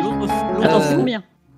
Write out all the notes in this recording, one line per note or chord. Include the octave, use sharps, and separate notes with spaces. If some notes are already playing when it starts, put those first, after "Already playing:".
Already playing: C#3 G#5
C#2
A3 G#5
F#3
C#3 A5